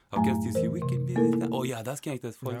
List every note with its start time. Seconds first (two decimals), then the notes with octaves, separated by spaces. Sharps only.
0.16 F#2 A2 F#3 A3 G#5 A#5
0.55 E3 A#4 C5
0.82 C3
1.15 A3 A#3 D#4 E4 A4 A#4